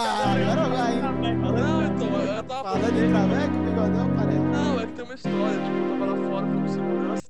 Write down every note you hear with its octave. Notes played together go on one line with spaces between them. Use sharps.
E2 B2 G3 C4 E4
F#2 C#3 F#3 B3 D#4
D#3 G3 C4 F4